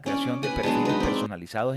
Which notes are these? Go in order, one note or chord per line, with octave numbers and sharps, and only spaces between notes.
C#4 D5
B4 G#5
F#3 G#3 B3 D4
D#4 B4
C4 D5